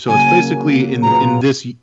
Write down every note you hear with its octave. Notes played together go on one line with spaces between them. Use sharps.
C#3 F#3 A#3 G#5
C#3 F#3 A#3
A#2 F#3 B3 F4 G#4 A#5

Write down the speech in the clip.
So it's basically in in this